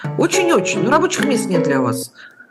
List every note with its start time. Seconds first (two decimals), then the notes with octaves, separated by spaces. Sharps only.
0.04 D3
0.34 F#4 A4 C#5 G#5
0.72 C#3 G#3 E4 F#4
1.18 D3 G#3 C4 A4
1.54 C4 A#4 B4 C#5